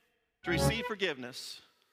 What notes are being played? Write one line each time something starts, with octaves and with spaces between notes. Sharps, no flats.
D2 C#3 F#3 C#4 F#5
B4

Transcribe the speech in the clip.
to receive forgiveness